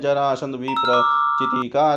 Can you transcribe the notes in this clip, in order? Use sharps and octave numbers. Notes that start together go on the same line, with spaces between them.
A#5
E6
F6
D6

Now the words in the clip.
जरासंध विप्र चितिका